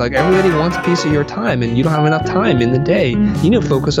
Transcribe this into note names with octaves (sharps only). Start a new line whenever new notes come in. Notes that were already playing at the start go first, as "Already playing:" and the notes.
F4 F#4 A#4 D5 E5 G5
D4 E4 F#4 G4 A4 D5
D3 E3 G#3 C4
A#2 F#3 C#4 F#5
G#3 B3 F#4 A4 B4
F#4 A#4 C#5
F#5
F#4
F4
G#3
F#2
D3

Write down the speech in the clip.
Like everybody wants a piece of your time, and you don't have enough time in the day. You need to focus